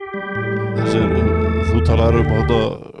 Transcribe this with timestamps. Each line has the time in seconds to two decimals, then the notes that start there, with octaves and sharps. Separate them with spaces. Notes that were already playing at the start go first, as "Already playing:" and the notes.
Already playing: G4
0.14 G3
0.35 A2
0.57 G3
0.78 E3 A4
1.00 E2
1.22 A3
1.44 E2
1.66 E2
1.88 D3
2.09 D2 G4
2.31 D2